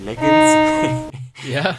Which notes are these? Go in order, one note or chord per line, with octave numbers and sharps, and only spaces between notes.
D#4